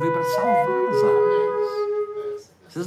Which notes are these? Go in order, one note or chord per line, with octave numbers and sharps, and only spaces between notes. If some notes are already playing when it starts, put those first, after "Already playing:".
Already playing: B4
D#5
F5
F#4
G#4